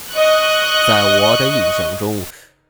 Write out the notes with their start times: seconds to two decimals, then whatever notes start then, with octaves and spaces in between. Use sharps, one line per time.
0.11 D#5 C#6 F#6